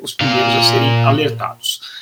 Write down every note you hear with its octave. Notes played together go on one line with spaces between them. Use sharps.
A#2 F5